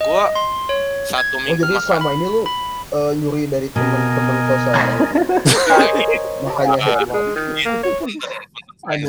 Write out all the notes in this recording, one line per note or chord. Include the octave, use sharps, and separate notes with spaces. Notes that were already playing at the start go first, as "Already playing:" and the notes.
D#5
C6
C#5
G#6
F6
B5
B5
B2 A#4 D#5 G#5
A#4 C5 C#5 D#5 G#5
G#3
D#3
A#3
C#5